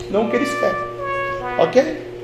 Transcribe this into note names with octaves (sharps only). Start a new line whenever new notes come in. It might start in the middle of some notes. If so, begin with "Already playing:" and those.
D5
C#5
B3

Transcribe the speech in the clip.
não o que eles querem. Ok?